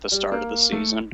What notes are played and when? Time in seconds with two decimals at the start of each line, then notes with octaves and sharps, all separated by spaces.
0.12 G3
0.32 A#3
0.72 A3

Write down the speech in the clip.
the start of the season.